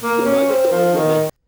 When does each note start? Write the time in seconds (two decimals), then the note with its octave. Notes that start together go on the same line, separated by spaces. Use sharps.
0.03 A#3
0.26 C#4
0.49 C4
0.72 F3
0.95 D#3